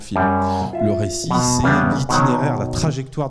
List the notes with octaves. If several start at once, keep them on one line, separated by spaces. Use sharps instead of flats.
F#2 G3
F4 E5
B2 B3
E2 C#3 G3 B3 C#4 D4
B2 D#3 F#3 C5 C#5